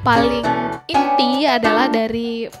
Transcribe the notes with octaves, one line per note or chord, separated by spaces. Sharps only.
B3 C#4 G#4 A#4 D5
B2 E3 A3 C#4
B3 C#4 D4 C#5 G5 G#5
E5
A3 D4 F4 A#4 E5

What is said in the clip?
paling inti adalah dari